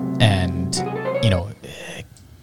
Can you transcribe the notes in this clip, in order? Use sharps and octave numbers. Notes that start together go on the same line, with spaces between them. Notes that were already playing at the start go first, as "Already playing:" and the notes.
Already playing: C#2 C3 F#3 A3 C4
F#4
G#4
A4
C5
C#5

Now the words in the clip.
and, you know,